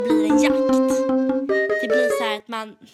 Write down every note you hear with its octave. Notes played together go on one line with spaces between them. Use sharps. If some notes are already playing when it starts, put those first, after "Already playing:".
Already playing: B4
D#4
D4 C5
C#4
C4
C#4
C4
C#4
G4 D#5
G#4 D#5
A4 D5
G#4 C#5